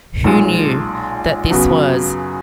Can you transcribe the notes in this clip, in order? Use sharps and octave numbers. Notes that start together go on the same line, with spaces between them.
B1 A#2 G#3
F#2 C#3 F#3 B3 F#4